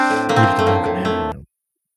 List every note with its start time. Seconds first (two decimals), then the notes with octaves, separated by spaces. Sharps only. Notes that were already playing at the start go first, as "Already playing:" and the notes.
Already playing: C4 D4
0.10 A2
0.29 A3 A#3
0.36 C4
0.43 F3 A#3
0.59 A3
0.66 A2 A#3
0.86 A2
1.05 A3